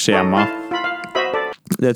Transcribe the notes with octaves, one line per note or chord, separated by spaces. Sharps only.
D#4 A4 C#5 D#5
E4 F5 A5 C6
F4 B5
F5
F#4 C5 D#5 E5 B5
A4 D5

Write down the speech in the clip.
skjema. Det